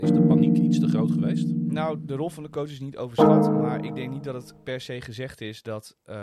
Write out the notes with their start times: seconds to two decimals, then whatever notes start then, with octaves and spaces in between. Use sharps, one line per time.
0.03 D#3 F3 F#3 A3 A#3 D4
3.18 D#3 G#3 A#3 D#4 G#4 A4